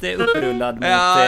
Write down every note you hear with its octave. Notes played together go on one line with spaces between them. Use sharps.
A#3
A#4
D#4
F#4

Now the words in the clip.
blir rätt upprullad mot äh,